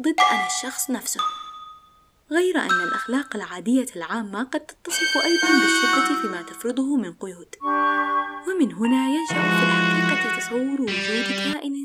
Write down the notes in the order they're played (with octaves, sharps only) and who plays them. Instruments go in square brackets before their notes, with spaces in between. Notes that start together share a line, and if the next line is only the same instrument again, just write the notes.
[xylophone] F#5 G#5 D6 B6
D#6
E6 G6
[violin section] G6 C#7
[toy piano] E4 [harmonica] F#4
[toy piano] E6
[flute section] D4 G4 C#6
[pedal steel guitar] A#5
[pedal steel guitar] E3 F3 G#3 [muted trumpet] F#4
[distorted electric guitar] G3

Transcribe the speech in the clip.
ضد أنا الشخص نفسه. غير أن الأخلاق العادية العامة قد تتصف أيضا بالشدة فيما تفرضه من قيود. ومن هنا ينشأ في الحقيقة تصور وجود كائن